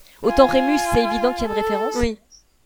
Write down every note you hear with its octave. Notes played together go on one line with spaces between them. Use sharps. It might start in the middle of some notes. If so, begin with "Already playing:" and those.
F4 G#5
A4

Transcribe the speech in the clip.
autant Rémus, c'est évident qu'il y a une référence. Oui.